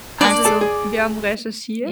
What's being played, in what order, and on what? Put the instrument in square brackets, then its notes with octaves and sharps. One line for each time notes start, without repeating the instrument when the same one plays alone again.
[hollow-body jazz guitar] D4 [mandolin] D5
[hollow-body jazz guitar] G#4 A4 A5
G#4